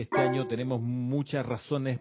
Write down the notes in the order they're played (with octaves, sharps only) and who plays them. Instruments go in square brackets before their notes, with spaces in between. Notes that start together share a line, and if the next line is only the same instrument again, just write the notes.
[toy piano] E4 F#4 D5 G5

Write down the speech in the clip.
este año tenemos muchas razones